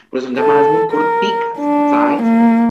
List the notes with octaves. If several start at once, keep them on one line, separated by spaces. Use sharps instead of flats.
A4
A#4
D4
A#3